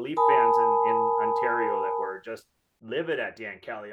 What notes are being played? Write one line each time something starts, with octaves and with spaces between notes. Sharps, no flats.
A#4 G#5 A5 B5 D#6